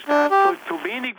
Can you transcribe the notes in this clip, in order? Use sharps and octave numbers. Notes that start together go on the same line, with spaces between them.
D4
G4